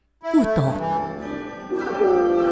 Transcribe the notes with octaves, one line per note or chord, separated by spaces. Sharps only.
E4
A3
G2
E3